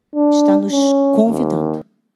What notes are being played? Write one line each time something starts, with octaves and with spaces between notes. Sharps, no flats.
D4
C#4
D#2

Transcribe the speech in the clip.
está nos convidando